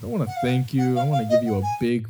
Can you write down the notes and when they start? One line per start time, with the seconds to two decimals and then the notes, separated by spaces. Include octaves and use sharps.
0.27 F#5
0.36 F5
0.46 F#5
0.78 F#5
0.96 F5
1.12 F5
1.29 D#5
1.46 F#5
1.63 G#5